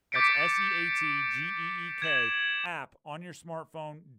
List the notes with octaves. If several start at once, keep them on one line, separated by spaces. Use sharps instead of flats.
D6 G6 A6 B6 C#7 D7
G#6 E7 F#7